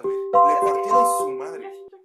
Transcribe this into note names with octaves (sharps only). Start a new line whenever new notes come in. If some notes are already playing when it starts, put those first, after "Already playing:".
G4
B4 F5 C6
G4
B4 F5 C6
G4